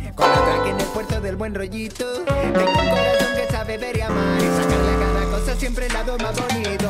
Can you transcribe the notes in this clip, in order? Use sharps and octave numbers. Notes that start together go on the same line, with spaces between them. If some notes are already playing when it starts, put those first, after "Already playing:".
C4 D4 A4 B4
C#4
C#2
F#3
A#5
E5
C#5
G#6
F2 D3 F3 C4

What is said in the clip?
Con atraque en el puerto del buen rollito. Tengo un corazón que sabe ver y amar. Y sacarle a cada cosa siempre el lado más bonito.